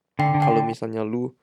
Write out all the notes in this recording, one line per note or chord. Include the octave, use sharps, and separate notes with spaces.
D3 G5
D3
G5
D3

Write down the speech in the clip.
kalau misalnya lu